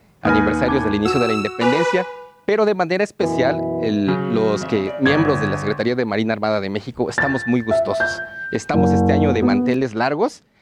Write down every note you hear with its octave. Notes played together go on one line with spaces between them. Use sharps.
D#2 B4 G#5 D#6 F6 A#6
A5 D6 G#6
F#4 E6
B4 G#5 D6 F7
F#2 B2 E3
C#3 F#3
F2 E5
D5
G1 G#6
A6
E5
G6
F#1
B3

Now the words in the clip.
aniversarios del inicio de la independencia, pero de manera especial el- los que miembros de la Secretaría de Marina Armada de México estamos muy gustosos. Estamos este año de manteles largos,